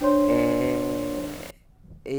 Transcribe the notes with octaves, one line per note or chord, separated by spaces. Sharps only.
D4 C5 C#5 C6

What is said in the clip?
É,